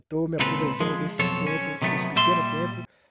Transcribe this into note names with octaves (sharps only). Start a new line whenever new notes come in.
C#2 A#2 C4 A4 B4 A#5
F3 G#3
B1 F2 C4 A4 C#5
C#4
C3 D#3 F#3 A3 B3
A#2 G3 E5 C6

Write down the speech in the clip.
tô me aproveitando desse tempo, desse pequeno tempo,